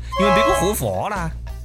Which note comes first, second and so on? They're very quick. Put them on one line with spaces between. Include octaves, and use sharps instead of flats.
C6 C#5 E5 G#5